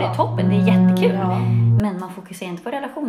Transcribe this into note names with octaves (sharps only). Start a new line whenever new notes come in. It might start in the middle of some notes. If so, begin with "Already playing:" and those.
Already playing: A#2
F#3
A#2